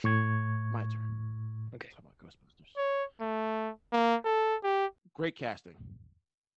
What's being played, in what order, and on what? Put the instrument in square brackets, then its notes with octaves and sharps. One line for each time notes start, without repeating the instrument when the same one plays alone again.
[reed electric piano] A2 C#6 G#6
[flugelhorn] C#5
A3
A#3
A4
G4